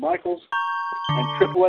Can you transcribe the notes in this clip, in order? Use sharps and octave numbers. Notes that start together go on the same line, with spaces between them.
A#5 C#6 G6
D3 G7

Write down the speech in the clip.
Michaels, and Triple